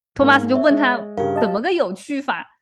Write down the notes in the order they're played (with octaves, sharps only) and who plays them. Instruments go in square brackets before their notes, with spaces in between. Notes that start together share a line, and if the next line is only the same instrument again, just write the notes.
[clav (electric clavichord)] G#2 A#3
[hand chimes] C#5 E5
[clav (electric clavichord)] G#3
[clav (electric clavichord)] G2 C#3 [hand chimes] G4 F5 [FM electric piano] A#4
[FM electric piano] D#5 A5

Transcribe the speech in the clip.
托马斯就问他怎么个有趣法，